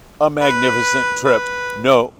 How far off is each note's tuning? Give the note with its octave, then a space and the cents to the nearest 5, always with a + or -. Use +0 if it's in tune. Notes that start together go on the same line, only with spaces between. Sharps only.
B4 -5
B4 -5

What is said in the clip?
a magnificent trip, no